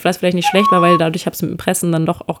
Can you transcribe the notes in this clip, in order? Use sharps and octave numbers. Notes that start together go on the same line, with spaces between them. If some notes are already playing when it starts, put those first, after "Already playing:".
G#5
F#5
C#6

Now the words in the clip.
Was vielleicht nicht schlecht war, weil dadurch habe es mit dem Pressen dann doch auch